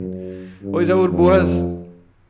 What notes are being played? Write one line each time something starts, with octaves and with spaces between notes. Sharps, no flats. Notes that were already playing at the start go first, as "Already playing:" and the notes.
Already playing: F#2
G2
F2